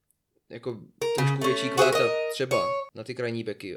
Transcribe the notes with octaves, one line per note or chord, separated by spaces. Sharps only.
A#4
C#3
A3 C#4
F#4 G#4 C5 E5
A#4 D#5
C#5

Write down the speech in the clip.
jako trošku větší kvalita třeba na ty krajní beky.